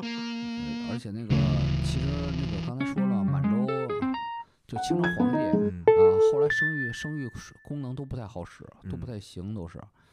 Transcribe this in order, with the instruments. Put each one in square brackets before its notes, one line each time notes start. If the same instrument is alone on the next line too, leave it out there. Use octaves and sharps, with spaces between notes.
[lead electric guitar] A#3
[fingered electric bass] D1 C#3 A3 [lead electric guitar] E3 F#3
[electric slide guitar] C#4
G3
C#3
G#3
A4
G#4
C4
A#5
[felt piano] F#5
F3
G#6
B3
D#4
G#3
[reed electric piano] A4
A6